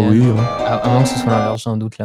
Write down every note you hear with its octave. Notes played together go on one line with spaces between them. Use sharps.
D#3 E3
D#2 G#2 F3 D5
D#4 F#4 C5
B3 C#4 G#4 A4 C#5
B3 C4 A4 A#4
C#3 D4 F4 D5 F#5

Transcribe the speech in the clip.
Bah oui. hein. À, à moins que ce soit l'inverse, j'ai un doute là.